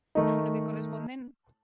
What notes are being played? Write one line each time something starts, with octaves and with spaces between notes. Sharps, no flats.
D#3 A3 D#4